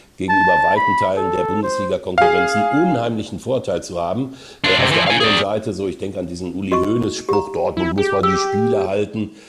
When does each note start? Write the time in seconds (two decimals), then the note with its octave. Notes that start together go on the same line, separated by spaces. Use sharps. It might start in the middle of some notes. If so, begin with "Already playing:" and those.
0.29 A5
0.76 B5
1.17 A4
1.63 C5
2.18 G#4 F5
4.64 D4 F4
4.78 F#2 C3
4.91 E3 F3
5.07 F5 G#5
5.20 G#4 D5
6.72 F#4 D#5 C#6
7.29 G4 A#5
7.77 E4
7.98 G4 G#4
8.23 G4 E6